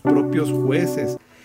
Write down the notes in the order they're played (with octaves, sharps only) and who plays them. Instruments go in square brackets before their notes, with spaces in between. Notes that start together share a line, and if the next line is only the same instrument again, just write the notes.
[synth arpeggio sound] C3 D4 F#4